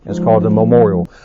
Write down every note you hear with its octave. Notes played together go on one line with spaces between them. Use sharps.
F3 G#3 D#4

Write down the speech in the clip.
It's called the Memorial.